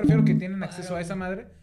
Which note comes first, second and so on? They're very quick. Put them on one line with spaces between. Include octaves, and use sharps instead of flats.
D4 D#3 C4 A3